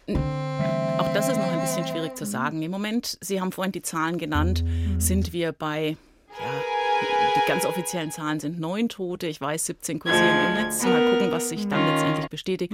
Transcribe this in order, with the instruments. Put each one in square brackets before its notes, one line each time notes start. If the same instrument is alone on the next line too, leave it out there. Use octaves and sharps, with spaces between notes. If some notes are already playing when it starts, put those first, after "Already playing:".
[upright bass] D3 [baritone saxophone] C4
[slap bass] E3 G3 A3 [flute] E5
[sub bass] E2
[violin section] G#4 A#4 B4 G#5
[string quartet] D2 F3 G#3 G#6
B3 A#4
D#3 C#4 F4